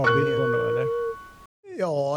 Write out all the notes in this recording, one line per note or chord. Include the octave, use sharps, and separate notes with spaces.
A#4 C#6 F#6